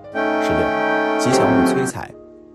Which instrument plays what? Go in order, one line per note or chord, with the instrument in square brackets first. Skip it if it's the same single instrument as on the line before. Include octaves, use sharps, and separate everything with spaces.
[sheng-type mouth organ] A3 C#4 G5 [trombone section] D#4
[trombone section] A#1 D#3 F#3 [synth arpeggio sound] C4 G4